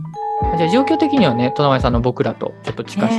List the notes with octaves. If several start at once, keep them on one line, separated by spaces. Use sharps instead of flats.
A4 G#5